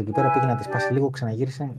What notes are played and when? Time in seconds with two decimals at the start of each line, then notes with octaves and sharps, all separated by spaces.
0.13 E4 B4 G#5
0.66 D4 G4 D5